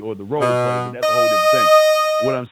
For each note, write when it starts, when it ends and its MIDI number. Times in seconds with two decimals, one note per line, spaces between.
0.40 0.88 47
1.03 2.37 75